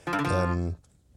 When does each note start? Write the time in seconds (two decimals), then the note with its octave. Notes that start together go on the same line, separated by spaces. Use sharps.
0.07 F3
0.13 G2
0.19 D3
0.25 F3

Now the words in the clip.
ähm,